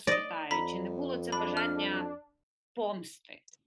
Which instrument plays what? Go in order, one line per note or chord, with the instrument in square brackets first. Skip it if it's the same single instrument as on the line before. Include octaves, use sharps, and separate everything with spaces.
[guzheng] D5 D#5 [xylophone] A#6
[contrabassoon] F2 [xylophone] A#5 B5 B6
[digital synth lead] D4 [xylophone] B5
[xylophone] F6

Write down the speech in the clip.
спитаю, чи не було це бажання помсти